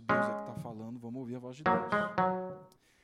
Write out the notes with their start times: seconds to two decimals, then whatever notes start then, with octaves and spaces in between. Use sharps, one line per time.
0.09 G#3 C#4
1.66 F#3 A#3
1.92 G#3
2.18 F#3